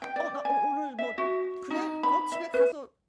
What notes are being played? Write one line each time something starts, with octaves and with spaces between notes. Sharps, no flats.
G5
D5
G#5
E5
F#4
D#4
B5
E5
B4